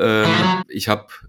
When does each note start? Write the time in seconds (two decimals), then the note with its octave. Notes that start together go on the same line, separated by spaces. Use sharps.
0.25 E3
0.34 F3
0.42 F#3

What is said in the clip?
Ähm, ich habe